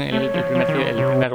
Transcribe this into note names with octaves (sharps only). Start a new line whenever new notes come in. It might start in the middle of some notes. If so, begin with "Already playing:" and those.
A3 C#5
F3
F3
D#3
C#3
C3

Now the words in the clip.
el, primer, el primer